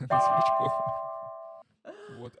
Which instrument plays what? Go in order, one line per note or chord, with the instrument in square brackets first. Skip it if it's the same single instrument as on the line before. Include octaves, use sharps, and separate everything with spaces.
[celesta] D5 E5 G5 C6 D6